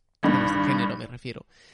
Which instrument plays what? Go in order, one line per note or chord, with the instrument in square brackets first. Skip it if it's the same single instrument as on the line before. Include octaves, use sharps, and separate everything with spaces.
[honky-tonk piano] G#1 G2